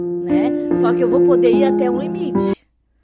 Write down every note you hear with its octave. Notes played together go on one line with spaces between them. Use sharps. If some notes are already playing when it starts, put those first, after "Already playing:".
Already playing: F3
D4
F3
F3
G#3
F3
G3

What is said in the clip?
né? Só que eu vou poder ir até um limite,